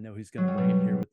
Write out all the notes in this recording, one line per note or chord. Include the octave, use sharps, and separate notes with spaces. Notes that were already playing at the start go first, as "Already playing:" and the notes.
F#3
G3
B2